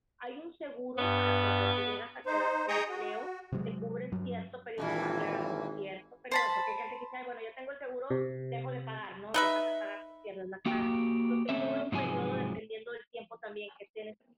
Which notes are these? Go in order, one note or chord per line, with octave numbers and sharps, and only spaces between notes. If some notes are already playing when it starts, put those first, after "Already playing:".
G2 B3
D#4 C5
G#4 D#5 G5 A#5 C#6 D#6
F#4
C3 F#3 G#3
G2 F#3
G#1 G2 A#2 E3
C5 A5 B5
C3
D#4 B4 E5
A#3 F#4 G4 G5
A3 C4 C#4 E5
G#2 C3 F3 F#3 G#3 G#5